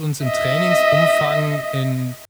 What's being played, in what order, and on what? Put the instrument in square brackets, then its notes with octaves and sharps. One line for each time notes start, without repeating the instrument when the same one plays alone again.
[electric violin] D#5 E5